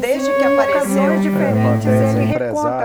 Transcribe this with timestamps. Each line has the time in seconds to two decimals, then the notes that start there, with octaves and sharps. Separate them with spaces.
0.19 C#5
0.88 G3
1.52 A2
1.84 A2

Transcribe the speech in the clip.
desde que em apareceu. ocasiões diferentes, é, ele reconta